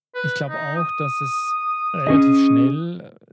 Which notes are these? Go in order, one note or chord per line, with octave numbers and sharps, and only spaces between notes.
B4
D#4
D#6
C#4 G#4 D#5